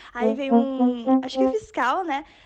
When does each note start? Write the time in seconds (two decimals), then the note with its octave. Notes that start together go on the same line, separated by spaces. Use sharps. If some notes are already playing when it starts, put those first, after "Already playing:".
0.21 A3
0.50 A#3
0.79 B3
1.07 C4
1.35 C4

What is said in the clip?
Aí veio um, acho que é fiscal, né?